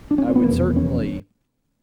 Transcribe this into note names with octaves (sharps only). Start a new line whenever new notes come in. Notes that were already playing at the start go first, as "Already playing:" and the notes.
D4
C#4
C4
B3
F1 E2 B2 A#3
C#4